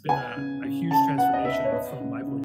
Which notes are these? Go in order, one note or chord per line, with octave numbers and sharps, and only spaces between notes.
B3 G#5
C#3
C#3
C#3 A5
B3 F#5
D#5
B3 E5
C#5
B3 D#5
C#3
C#3